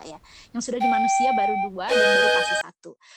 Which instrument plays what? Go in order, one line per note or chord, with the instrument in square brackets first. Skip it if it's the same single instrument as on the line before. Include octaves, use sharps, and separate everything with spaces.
[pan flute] G5
[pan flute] B4 [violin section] D#5 G#5 G6